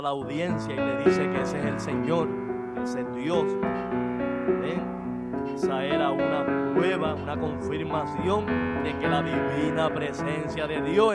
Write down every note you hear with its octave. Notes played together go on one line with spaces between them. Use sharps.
A1
A2
C#4
F#3
A1
A2
B2
G3
F#4
B3
B2
G3
B1
B2
C#4
F#3
B1
B2
C#3
F#3
E4
C#4
C#3
F#3
F#1
E2
G3
D3
F#1
E2
C#3
E3
C#3
B3
C#3
E3
D2
C#3